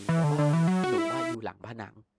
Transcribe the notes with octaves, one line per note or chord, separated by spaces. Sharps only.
E3
D3
D3
E3
F#3
F#4
E4